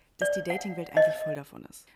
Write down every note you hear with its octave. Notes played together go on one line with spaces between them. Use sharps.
D5
F#5
D#5